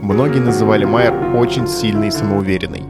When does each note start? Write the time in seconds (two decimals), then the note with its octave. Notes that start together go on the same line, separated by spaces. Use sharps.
0.10 F#3 G#4
0.28 A#3
0.48 D#3 F#4
0.66 C3
0.84 C3 F4
0.98 F#3 G4
1.09 F#4
1.22 F#3 F4
1.40 C3
1.59 D3 F4
1.77 D3
1.95 D3 E4
2.14 D3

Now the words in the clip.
Многие называли Майер очень сильной и самоуверенной.